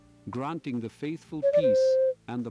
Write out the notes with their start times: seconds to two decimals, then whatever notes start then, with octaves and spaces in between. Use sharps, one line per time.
1.43 C#5
1.53 D5
1.62 C5